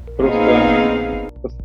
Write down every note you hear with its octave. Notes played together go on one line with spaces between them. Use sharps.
A#2 B3 C4 D#4 G#4 F5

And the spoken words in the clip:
просто